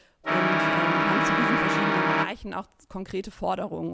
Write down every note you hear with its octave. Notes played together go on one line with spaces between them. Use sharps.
D#3 E3 G3 C#4 E4 A#4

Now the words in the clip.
und ähm, haben zu diesen verschiedenen Bereichen auch konkrete Forderungen.